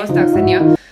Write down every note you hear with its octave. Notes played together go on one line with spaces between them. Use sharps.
C#3 F3 D#4 F4
G#2 E4 F#4
D#3 D#4 F4